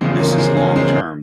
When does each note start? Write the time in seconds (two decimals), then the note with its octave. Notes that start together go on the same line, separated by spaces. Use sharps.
0.01 E2 C#3 F3 G#3 C4
0.19 A#3 C#4
0.38 G#3 C4
0.57 A#3 C#4
0.76 G#3 C4